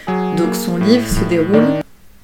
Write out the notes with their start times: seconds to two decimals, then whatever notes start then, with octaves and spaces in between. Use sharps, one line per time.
0.07 F#3 G#4
0.44 A#3
0.81 A2
1.17 A2
1.54 D#3 D4